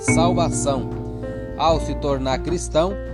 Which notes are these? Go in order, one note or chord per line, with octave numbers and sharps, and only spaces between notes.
B1 C#7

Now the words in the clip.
salvação. Ao se tornar cristão,